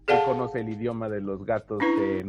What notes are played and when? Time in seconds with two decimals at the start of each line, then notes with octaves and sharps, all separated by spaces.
0.08 G#4 A4 D5 F5 F#5 A5
1.80 C#4 D4 E4 B4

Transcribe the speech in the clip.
él conoce el idioma de los gatos en